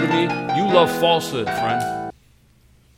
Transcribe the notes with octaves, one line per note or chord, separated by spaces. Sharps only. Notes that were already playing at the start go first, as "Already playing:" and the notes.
Already playing: C3 F3 A#3 D4
A5
G#5
G5
E3 G#3 B3
A2 E3 G3 F#5
G5
F#5